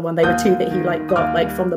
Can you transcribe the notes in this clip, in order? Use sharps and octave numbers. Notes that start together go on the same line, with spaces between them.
D#2 D#6 G6
D#2
D#3
D#3
D#6
D#2 D6 F6
G3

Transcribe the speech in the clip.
one. They were two that he like got like from the